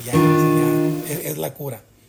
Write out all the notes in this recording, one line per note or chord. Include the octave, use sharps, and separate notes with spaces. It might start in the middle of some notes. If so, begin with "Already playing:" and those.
D#3 D4 F4